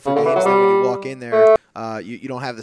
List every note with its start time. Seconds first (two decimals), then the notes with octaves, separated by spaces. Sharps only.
0.06 C#3
0.16 D3
0.25 E3
0.36 F#3
0.45 G3
1.32 A3